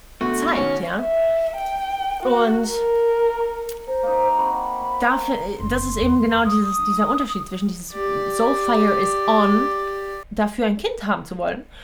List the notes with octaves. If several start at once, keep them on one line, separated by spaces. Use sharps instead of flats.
D3 A3 B3 F#4
B2 D#3 A#3 C#4
E5
G5
F#4
A#4
C5 A#5
A#3 D#4
C4 F#4 B5 D6
A#5
F#1 D3 C6
E2
G3 A3 D#6
A3 D#4
G4 D5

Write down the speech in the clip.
zeigt, ja. Und dafür, das ist eben genau dieses, dieser Unterschied zwischen dieses Soulfire is on, dafür ein Kind haben zu wollen,